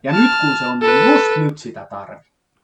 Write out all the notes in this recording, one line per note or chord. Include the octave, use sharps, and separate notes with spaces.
A5 F6
A4 B4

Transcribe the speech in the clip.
Ja nyt kun se on, niin just nyt sitä tarvii.